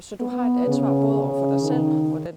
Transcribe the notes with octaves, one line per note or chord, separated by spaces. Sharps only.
B3
C#3
C#3
D#3